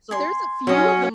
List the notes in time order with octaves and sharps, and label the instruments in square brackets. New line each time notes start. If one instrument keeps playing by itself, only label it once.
[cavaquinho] G#5 C6
[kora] F#3 [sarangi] C#4 [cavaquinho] C#5 D#5